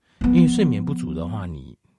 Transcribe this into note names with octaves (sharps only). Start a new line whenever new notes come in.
F3 B3